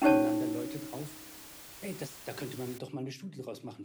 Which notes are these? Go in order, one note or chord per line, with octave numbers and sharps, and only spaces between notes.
C#4 D#4 G4 C5 C#5 A5